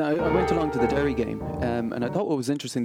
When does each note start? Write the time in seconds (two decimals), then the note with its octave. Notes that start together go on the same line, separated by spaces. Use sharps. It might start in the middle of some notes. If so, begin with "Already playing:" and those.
0.19 D2 C3 D#3 A#4
0.26 A4
0.33 G#4
0.40 G4 A4
0.67 A#4
0.78 D2 C3 D#3 G4 A4
1.40 F1 D#2 D3 F#3
2.01 D3 F#3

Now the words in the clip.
I I went along to the Derry game, um, and I thought what was interesting